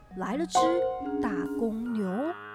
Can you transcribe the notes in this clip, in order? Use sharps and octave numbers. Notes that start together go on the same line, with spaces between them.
F#3
A#4 C5 F#5 C6
C#4 D4 G#4